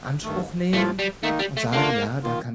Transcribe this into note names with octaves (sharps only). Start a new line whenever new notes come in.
G2 D#3 A3
A2 F3 A3 A#3 F4
G3
D#3 A3 A#3 D#4
G3
A3
D3 A3 A#3 D4 F4
D#3 A#3 F4